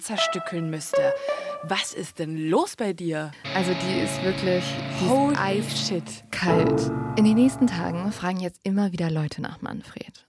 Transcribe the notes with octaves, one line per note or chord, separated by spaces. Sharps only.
E5
C#5
D5
A2 C#3
C2 A#2 C#3 E4 A4 A#4